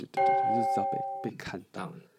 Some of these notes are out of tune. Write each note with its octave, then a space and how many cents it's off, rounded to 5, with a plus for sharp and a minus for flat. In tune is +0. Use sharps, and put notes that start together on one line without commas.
G4 -25 C#5 -15 G5 +0